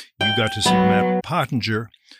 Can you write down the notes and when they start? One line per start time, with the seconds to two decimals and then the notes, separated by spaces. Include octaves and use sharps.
0.21 G5
0.66 F#3 B3